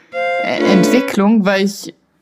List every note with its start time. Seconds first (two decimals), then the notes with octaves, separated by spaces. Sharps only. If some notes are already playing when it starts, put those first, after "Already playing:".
0.14 C5 F5
0.57 A3 C#4 D4 F4 B4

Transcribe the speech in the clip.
äh, Entwicklung, weil ich,